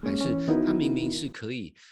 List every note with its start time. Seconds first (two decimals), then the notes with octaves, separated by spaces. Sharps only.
0.03 G#3 A#3 C#4
0.21 E3 C#4
0.48 D#3 B3 D#4 E4 F#4 A#4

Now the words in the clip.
还是他明明是可以